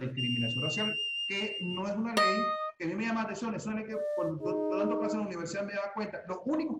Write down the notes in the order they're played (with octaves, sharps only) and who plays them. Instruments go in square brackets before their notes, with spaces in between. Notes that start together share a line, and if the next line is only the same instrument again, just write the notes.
[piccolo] F7
[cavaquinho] D#5 [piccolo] D#6
[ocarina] D5
[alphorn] D#4 [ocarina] G#4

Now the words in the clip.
discriminación racial, que no es una ley que a mí me llama la atención, es una ley que cuando yo dando clases en la universidad me daba cuenta, los únicos